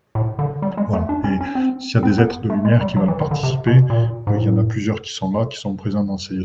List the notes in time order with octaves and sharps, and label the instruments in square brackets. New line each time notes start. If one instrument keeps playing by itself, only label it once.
[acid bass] A2
D3
G3
G#3
A3
D4
C#4
C#4
C4
C4
B3
A3
G#3
G3
F#3
E3
D#3
D3
C3
B2
A#2
G#2
A2